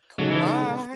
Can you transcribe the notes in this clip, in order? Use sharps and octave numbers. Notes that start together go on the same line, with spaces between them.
C#3 F#3 G#3 D#4 A4
E3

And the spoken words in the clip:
Macht Quack.